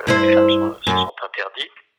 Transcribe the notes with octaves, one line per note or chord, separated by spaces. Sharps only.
G2 E4 C5
F#2